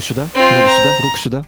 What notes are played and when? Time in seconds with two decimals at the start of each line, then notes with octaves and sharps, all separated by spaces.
0.35 C4 F4 C5
0.68 A#5